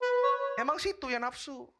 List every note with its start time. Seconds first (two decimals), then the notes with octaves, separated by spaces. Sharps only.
0.02 B4
0.23 C#5